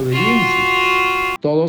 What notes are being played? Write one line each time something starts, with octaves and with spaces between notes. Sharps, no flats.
F4 F#4